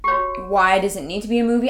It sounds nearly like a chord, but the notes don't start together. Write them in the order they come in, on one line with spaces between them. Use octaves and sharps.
G4 C#5 F#4